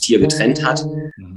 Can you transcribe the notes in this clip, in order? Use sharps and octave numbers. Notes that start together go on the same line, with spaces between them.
D3 D#3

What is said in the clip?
Tier getrennt hat. Mhm.